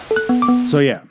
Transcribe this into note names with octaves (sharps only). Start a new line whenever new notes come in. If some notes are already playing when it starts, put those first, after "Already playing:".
A4
F#6
B3
D6
B3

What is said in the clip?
so yeah.